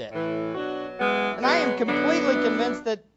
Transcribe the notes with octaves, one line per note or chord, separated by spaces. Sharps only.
A2 E3
B2 F#3 D4 F#4
F#2 E3 G#3 B3
B2 F#3 G#3 B3
F#2 D3 F#3 B3 D4
F#2 E3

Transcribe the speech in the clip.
it. And I am completely convinced that